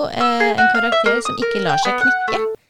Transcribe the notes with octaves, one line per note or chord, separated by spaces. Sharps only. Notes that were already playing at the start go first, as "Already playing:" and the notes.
E6
G#4
F#4
F5
E5
A#3
D#6
A#4
G5
B3
F#5
A3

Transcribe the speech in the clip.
eh, en karakter som ikke lar seg knekke.